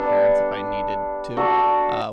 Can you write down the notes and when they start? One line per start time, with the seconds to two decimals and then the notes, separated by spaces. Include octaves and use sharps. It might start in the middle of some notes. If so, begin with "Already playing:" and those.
Already playing: G3 B3 D4 A4
1.37 D4 F#4 A4